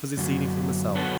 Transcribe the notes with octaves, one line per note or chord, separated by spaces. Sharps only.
F#2 D3 F#3
D3 F#3 B3 F#4 A4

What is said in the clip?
fazer sair informação.